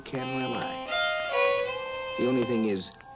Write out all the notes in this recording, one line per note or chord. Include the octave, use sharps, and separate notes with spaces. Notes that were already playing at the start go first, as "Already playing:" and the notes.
C4
D#5 F5
B4 C#5
C5